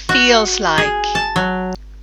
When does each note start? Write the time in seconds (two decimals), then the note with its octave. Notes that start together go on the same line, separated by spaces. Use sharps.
0.09 F#4
0.78 G#4
1.15 A5
1.36 F#3